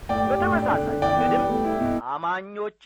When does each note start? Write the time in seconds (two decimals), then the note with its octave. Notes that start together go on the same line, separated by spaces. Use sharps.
0.09 A2 D5 G5
0.25 G4
0.40 A2
0.56 D4
0.71 D3
0.87 D3
1.02 E3 D5 G5
1.17 B3
1.33 G3
1.48 A3
1.64 E4
1.80 B2